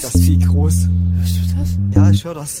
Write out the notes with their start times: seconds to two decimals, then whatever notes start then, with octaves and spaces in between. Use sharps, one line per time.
0.15 F2
1.78 G2
1.96 G2